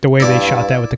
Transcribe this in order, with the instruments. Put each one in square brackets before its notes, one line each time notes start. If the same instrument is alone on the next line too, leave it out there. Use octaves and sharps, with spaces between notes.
[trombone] G2 [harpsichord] E4 D5 D6 [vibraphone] B4 F5